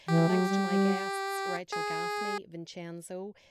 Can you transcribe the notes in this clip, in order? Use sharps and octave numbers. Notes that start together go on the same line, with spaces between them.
E3 G4
F#3
G3
G3
G#4